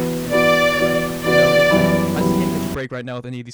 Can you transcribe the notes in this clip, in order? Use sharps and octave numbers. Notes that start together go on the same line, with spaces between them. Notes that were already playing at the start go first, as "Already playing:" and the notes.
Already playing: E3 B3 F#4
E3 B3 F#4 D5
E3 B3 F#4
E3 B3 F#4 D5
F#2 E3 G3 B3 E4
F#2 E3 G3 B3 E4